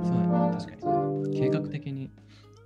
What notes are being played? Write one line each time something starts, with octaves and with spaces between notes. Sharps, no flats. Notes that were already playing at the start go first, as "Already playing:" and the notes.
Already playing: G#2 F3
A#3 D4
G2 D3 G3 D4 F4
D#4 G4